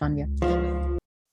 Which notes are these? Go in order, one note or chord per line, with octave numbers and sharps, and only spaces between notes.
C#2
F3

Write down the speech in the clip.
waren wir.